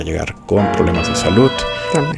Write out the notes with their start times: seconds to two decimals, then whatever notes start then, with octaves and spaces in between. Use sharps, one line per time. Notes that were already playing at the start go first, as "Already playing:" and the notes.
0.57 F#2 A3 E4 G#4 A#4 F5
0.95 A#2 B4 E5 B5
1.56 D5